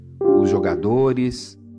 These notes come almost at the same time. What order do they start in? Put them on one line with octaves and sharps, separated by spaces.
G4 F4 D4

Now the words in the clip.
os jogadores,